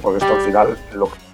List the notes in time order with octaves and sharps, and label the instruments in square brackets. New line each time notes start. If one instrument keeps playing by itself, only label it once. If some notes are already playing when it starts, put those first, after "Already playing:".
[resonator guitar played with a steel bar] G3 [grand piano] G4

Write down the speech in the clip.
Porque esto al final lo,